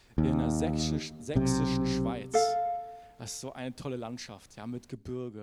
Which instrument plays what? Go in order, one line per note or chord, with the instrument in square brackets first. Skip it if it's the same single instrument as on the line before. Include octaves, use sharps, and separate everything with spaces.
[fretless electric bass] D#2
B1 C3
[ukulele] A4 F5